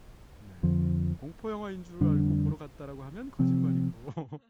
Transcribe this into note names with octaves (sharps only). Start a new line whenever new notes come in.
F2 D3 F3
F2 D3 G3 D4
C3 F3 C4